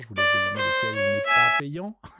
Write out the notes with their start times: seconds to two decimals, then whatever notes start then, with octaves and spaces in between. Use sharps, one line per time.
0.17 D5
0.57 C5
0.95 C#5
1.26 E5 G#5